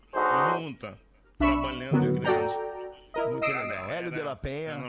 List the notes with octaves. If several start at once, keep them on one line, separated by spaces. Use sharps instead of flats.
B1 D3 D#4 F#4 G#4 C5
B1 D4 E5 B5 C#6 E7
D3 D#3 F#3 B3 F#4
F#4 A4 D5 G5 A#5
E4 A#4 D#5
D#5 D#6 E6 C7 D7